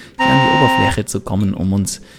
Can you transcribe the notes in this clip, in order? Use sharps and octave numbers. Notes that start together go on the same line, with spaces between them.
C4 A#5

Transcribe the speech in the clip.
hier an die Oberfläche zu kommen, um uns